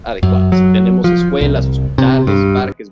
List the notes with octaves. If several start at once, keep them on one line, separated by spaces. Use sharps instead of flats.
F#2
F#3
F3
C2
C3
G2